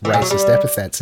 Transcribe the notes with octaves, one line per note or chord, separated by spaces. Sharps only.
E3
A#2
F#3
G3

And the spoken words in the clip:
racist epithets.